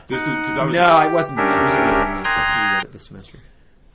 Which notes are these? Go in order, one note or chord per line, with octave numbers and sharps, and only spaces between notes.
D#4 F#5
G4
C#4 D4 G4 A#4 E5
G5 A#5 C6 D#6 F#6 G#6